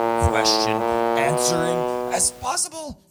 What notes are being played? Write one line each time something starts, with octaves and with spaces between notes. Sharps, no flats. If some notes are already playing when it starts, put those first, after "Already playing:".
Already playing: A#2
A2
A#2
B2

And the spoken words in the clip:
question answering as possible.